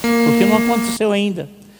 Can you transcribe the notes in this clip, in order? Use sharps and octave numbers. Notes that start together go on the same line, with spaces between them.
A#3